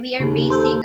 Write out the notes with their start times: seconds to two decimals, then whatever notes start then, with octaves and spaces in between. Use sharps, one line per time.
0.20 D#2 C#3
0.50 A4 C5